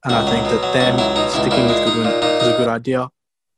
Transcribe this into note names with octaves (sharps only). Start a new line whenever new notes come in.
C#2 F#4
F#3
B2
F#3
C#2 F#4
F#3 E4
B2 D#4
C#2 E4
A#2 E4
G#3
D#4
A#2
A#2 D#4
D#4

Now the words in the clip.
And I think that them sticking with Goodwin was a good idea.